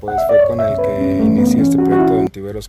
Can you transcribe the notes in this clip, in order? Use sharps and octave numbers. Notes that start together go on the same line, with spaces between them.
F#5
E5
D5
F#2 C#5
E5
C#3
B4
F#2 C#4
A3
E3
B3
E3 C#4
F#4
E3 F#4
E4